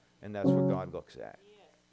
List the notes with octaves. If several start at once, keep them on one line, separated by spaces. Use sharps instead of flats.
C#3 F#3 C#4